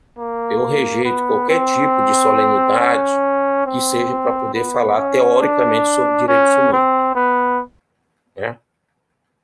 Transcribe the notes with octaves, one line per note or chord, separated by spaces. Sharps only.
A#3
B3
C4
C#4
C4
B3
C#4
D4
C#4
C4
B3